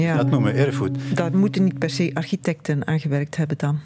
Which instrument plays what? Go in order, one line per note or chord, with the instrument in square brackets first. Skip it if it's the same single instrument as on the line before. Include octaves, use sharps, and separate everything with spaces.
[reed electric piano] C3 C#4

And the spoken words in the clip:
Ja. Dat noemen we erfgoed. Daar moeten niet per se architecten aan gewerkt hebben dan?